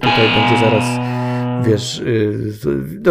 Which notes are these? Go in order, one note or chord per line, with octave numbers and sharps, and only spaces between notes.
B2 G#5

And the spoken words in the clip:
tutaj będzie zaraz wiesz, yy,